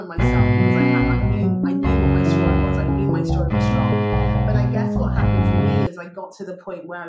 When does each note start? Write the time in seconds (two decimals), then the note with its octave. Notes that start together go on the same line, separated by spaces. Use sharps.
0.18 A#1 B2
0.38 G#2
0.59 F#3
0.80 C#4
1.01 A#1
1.22 G#2
1.43 F#3
1.63 C#4
1.84 C#2 F#2
2.05 C#3
2.26 E3
2.46 C#2
2.67 C#2
2.88 C#3
3.09 E3
3.29 C#2
3.50 B1 G#2
3.71 B2
3.92 G#3
4.12 B1
4.34 B1
4.54 B2
4.75 G#3
4.96 B1
5.16 G#1 G#2
5.37 F#2
5.58 C#3